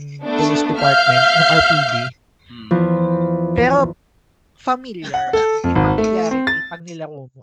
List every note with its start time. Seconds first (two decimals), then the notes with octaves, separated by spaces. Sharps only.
0.23 A3 B3 D4
0.80 E5 F5 F6 G6
2.71 E2 E3 F3 C5
5.14 F#5
5.33 A4
5.64 F2
5.75 G#1
5.98 A3
6.31 C4
6.47 A6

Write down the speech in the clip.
Police Department, nung RPD. hmm. Pero familiar. May familiarity pag nilaro mo.